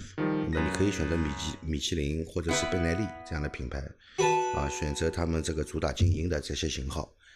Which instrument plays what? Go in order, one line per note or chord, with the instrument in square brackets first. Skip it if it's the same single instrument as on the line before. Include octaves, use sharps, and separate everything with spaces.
[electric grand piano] D#3 F3 G3
F#2 B4 A#6
[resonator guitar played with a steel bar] B3 E4 B4
[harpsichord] F#4 B4 A5